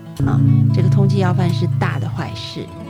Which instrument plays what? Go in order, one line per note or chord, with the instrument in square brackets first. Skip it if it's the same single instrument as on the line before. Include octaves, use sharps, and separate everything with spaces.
[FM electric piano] A2 C#3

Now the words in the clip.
啊，这个通缉要犯是大的坏事。